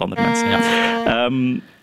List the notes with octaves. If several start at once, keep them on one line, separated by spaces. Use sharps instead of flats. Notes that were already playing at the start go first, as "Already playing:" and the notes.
A#3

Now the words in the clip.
andere mensen. Ja. Ehm,